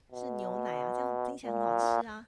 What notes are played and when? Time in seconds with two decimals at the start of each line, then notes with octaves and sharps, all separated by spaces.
0.12 B2
1.45 A#2